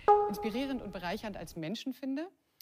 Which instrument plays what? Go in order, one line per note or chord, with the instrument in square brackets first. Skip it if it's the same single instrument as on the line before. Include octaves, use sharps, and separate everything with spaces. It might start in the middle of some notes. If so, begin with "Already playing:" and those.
[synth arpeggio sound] G#4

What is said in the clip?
inspirierend und bereichernd als Menschen finde.